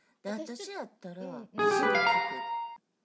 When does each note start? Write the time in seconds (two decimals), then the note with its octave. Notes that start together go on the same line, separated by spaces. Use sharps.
1.59 G#4
1.71 G4
1.83 B4
1.95 F5
2.07 A#5